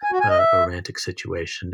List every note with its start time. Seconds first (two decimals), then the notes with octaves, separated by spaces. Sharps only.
0.03 G#5
0.12 F#4
0.21 G#5
0.29 D#5
0.38 E5